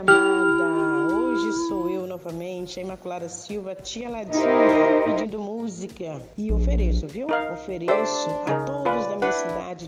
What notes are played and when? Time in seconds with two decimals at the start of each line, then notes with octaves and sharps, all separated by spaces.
0.08 E4 G4 F6
4.32 D#4 E4 G4 A#4 C5 D#5
6.49 A#1
7.29 D#4 A#4 F5
7.88 D4 G4 A4 C5 D5 E5
8.47 C#3 D#4 G#4 A#4
8.85 F4 B4 D5 G#5
9.22 D4 E4 B4 F#5